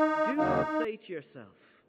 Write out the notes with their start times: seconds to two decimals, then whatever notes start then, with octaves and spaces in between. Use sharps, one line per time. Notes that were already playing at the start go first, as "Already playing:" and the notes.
Already playing: D#4
0.37 D#2 C#3 F#3 A#3 D#4